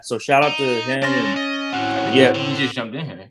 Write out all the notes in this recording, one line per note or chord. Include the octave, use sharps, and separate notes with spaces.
D#4
C#4 D4 C6 A6 A#6
D#5
A2 C4 F#4 F#5
D3 C4